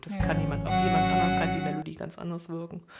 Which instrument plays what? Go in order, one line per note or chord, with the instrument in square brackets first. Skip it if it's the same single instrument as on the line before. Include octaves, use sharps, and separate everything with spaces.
[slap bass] G#1 A2 F3 [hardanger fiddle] C#4
[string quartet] F#3 F#5 [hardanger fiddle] C#4 F#4